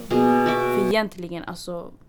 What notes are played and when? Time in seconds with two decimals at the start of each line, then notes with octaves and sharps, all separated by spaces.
0.11 B2 A#3 G#4
0.46 F#4 E5 D6